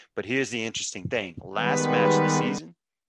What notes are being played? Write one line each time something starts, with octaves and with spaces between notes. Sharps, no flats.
D#3 G3 G#3 B3 B4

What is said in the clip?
But here's the interesting thing last match of the season,